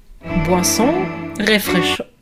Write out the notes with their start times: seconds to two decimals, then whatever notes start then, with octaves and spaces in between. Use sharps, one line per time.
0.23 F#2 E3 A3 D4 E4
1.66 F#2 D4 F#4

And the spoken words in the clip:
Boisson refresh,